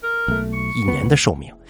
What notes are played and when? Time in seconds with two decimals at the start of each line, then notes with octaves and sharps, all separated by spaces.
0.03 A#4
0.28 B1 A3
0.53 C#6
0.88 C#2 B3